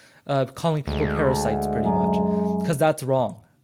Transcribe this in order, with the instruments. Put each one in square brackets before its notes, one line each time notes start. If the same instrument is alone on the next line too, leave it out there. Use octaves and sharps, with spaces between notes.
[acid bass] D2 [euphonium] G#3
[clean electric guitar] F#2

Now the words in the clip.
uh, calling people parasites, pretty much because that's wrong.